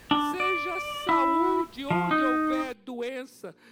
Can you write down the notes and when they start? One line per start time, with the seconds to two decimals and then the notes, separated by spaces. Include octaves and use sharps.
0.11 D4
0.40 D5
1.09 E4
1.91 F3
2.11 D#4